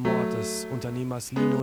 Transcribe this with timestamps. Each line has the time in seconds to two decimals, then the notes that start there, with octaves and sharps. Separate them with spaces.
0.05 F#3 A3
1.36 G#3 B3